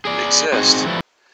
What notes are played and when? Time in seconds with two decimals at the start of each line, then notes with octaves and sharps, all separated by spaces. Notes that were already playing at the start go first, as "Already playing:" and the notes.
0.05 G#4 D5
0.53 C4 D#4 F#4 G#4
0.86 F3 G3 A3 E4 B4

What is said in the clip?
exist.